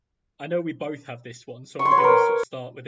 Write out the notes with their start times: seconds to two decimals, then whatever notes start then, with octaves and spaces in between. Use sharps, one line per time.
1.79 C#6
1.85 C6
1.92 C#5
1.98 B4
2.04 A#4